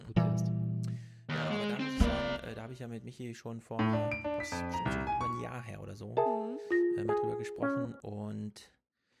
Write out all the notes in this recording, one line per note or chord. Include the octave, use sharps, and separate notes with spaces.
A#2 E3 G3
D#2
G#3
C4
A#3 B3 D5
A2
D4
D7
D4
B6
F2
A#5
C2
G#5
C#6
G#4 A#4 E5 A5
F4 A#6
G#4
C#4